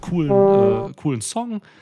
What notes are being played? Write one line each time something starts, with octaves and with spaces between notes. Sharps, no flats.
G3